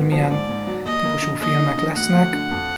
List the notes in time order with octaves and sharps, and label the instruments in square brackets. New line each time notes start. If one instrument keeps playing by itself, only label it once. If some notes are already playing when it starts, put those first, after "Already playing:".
Already playing: [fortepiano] G#2 B3
F3
[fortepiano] G#2 [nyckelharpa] D5
[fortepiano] G#2
F#3
[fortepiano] D#2 [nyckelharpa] D#5
[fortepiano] A#3
D3
[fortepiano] D#2 [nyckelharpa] D#5
[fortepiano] D#4
D3
[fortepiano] D2 [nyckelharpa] F#5
[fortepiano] D2
D3
F2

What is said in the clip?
milyen típusú filmek lesznek,